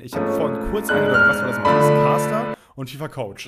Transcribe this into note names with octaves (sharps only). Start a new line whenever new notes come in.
G#2 F3 A3 C#4
G#2 G#3 D4 F#6
F6
D3 F3 A3 D4 B5